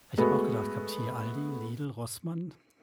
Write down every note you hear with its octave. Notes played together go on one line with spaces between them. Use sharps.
G#3 A3 B3 F#4